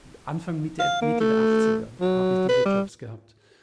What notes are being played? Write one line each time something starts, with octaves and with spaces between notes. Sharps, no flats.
F5
A#3
A3
F#3
B4
G3